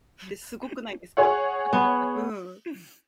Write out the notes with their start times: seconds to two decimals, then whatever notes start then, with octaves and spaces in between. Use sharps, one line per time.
1.17 G#4 C#5 F#5
1.73 B3